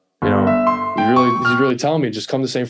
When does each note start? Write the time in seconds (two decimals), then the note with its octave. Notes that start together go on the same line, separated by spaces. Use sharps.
0.22 G1
0.47 E5
0.67 C6
0.98 G5
1.16 C#6
1.45 F6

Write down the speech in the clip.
you know he's really he's really telling me just come to St.